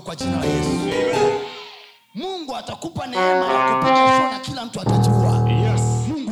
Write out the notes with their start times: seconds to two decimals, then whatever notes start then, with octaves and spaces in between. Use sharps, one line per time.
0.21 F#2 C4
0.42 D#2 D4 F#4 A4 C5
0.66 F3 G3 C4
0.78 G3 D4 G4
0.91 C#4 D#4 F#4 A#4 B4
1.13 B3 G#4 A#4 F5 G#5 A5
3.15 F#3
3.47 C3
3.84 C4
4.86 D#1